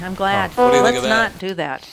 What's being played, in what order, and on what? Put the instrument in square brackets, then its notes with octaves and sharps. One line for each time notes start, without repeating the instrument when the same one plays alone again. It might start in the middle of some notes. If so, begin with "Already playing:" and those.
[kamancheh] B3